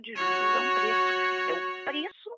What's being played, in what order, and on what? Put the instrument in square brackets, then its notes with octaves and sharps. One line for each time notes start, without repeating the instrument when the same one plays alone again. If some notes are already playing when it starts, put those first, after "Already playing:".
[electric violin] F#4 C#5